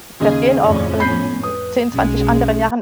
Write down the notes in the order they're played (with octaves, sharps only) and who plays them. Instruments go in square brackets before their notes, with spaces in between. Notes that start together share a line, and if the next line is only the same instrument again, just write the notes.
[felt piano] D#2 C#3 D#5 [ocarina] C#4 [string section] G#4
[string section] F2 A2 C#4 [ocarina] D5
[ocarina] B3 [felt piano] B5 G6 C7
[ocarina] B4 [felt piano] D#6
[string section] B1 G#3 [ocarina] C#4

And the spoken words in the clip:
vergehen auch äh, 10, 20 anderen Jahren.